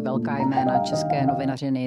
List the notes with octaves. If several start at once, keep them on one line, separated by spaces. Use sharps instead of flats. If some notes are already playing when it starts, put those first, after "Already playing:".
Already playing: A3 D4
A#2
D4 A#5
G5
G3 D#5
F5
D#3 D#5
F5
C3
F5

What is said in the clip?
velká jména české novinařiny,